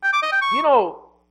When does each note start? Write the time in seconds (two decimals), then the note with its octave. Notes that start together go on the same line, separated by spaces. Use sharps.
0.03 G5
0.13 D6
0.22 D#5
0.32 G5
0.42 C#6